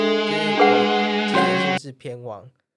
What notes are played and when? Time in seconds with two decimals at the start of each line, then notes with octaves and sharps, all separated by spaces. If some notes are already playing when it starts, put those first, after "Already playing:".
Already playing: G#3 D4 A4 E5
0.57 D4 G#4 B4 F#5
1.34 F#3 C#4 F#4 C#5 F#5